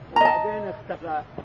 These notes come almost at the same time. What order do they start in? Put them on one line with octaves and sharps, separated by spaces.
A#5 D#5 A5